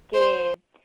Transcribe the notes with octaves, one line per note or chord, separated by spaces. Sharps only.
C5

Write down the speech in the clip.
¿qué,